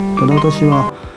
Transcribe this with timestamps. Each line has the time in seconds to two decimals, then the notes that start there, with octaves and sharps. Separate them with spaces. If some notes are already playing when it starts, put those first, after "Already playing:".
Already playing: G3
0.17 D6
0.31 D#4
0.37 C6
0.44 C#6
0.72 G#3 C6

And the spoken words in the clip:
ただ私は